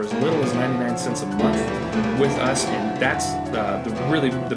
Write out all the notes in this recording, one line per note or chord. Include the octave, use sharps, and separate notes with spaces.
G2 E3 G3 A#3
F3 A3
E3 G3
F3
F2 D3 F3
E2 D3
G2 E3 F3 A3
E3 G3
E3 G3
G2 E3
F3 A3
G3 A#3
F2 E3 A#3 D4
C4 E4
F4 A4
E4 G4
G2 D3 F3 A3
E3
G2 D3
E2 C3 E3
D2 C3 E3 F3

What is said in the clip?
as little as 99 cents a month with us, and that's uh, the really the